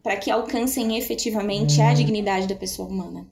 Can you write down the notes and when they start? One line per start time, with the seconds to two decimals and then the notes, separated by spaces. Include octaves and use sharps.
1.50 D3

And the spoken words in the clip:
para que alcancem efetivamente a dignidade da pessoa humana.